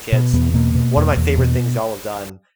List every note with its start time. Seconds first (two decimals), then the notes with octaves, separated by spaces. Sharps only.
0.12 B2
0.33 E2 B3
0.54 B2 A#3
0.75 B2
0.97 E2
1.17 E2
1.38 B2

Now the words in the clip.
kids. One of my favorite things y'all have done